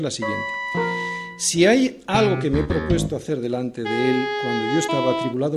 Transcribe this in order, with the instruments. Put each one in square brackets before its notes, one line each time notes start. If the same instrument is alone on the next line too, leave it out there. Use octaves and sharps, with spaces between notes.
[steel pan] C#5 [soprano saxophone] B5
[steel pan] F3 A#4
[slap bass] C3
D2
D#2
G#1
[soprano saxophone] G#4
E4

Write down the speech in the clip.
la siguiente. Si hay algo que me he propuesto hacer delante de Él cuando yo estaba atribulado,